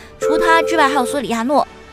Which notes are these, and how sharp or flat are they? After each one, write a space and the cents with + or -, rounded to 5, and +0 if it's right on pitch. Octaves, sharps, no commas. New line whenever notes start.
A4 +0 C5 +0 E6 +0